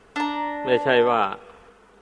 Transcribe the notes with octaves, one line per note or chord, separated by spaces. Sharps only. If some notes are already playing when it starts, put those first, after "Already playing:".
D4 A#5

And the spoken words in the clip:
ไม่ใช่ว่า